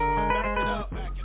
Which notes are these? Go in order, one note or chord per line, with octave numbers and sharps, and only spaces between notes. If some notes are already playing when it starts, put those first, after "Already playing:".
Already playing: D3 A#4
G#3
B4
G#3 C5
B4